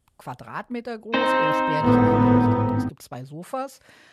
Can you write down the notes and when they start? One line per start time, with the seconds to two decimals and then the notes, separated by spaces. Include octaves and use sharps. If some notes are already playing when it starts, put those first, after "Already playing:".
1.14 C4 D#4 C5
1.81 G#1 A2 B3